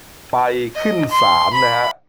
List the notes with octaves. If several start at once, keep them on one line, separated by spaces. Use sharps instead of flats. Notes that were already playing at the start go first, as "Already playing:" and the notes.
D#5
C6
B5